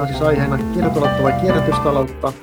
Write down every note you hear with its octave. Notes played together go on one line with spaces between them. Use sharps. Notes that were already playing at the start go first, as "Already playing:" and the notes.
Already playing: F5
C3
A3
A3
C2 F5
C2 D5 G5
C2 F5
C2 D5
A3 A5 D6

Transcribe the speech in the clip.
on siis aiheena kiertotaloutta vai kierrätystaloutta,